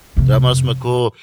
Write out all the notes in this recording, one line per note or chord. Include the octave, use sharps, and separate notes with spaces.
F2 C3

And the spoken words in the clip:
Դրա համար ասում է քո